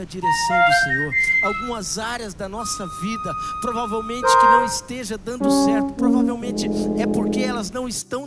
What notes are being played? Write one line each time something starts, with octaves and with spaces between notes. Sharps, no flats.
A#5
F5
G6
A#6
C7
C7
E6
D#6
A#4 C5 D#6 G6
G3 C#4
A#3 C#4
F1 G#3